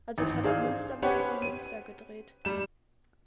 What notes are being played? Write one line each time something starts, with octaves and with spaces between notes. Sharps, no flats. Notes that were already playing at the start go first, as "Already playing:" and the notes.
G#1 E3 C4
D4 G#4 C5 F5
B3 C#4 G4 C5 C#5 F#5
D#7
G3 E7